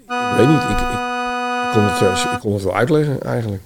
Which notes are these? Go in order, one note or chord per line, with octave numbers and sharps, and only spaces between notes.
B3 D#6 F#6